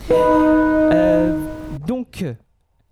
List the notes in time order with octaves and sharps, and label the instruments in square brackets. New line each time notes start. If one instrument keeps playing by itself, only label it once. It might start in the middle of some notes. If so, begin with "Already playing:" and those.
[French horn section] D#4 [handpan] B4